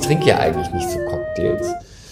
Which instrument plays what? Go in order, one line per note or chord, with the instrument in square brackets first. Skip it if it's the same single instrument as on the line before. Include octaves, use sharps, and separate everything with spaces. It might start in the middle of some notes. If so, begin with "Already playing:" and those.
[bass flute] F4 [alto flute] G5
[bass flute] F#4
[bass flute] G#4 [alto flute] F5
[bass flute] G4
[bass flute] F#4 [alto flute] G5
[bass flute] F4 [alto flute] G5
[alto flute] F#5
E5
D5
D#5
[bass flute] F4
F4
[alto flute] F5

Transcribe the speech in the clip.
trinke ja eigentlich nicht so Cocktails.